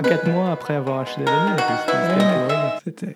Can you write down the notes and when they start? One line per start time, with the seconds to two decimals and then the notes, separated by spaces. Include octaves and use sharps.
0.04 G#3 B4
0.26 B2
0.46 B2
0.65 B3
0.87 G#3
1.07 B2
1.27 G#3 A#4
1.47 D#3
1.58 F#4
1.68 D#3
1.88 B3 E4
2.10 G#3
2.20 D#5
2.29 D#3
2.49 G#3 E5